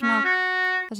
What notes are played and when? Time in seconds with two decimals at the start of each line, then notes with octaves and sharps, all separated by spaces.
0.02 C#4
0.25 F#4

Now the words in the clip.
svona það